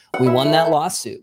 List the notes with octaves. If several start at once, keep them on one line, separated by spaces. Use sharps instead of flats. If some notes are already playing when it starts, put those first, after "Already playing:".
F#5
E4 E5
A3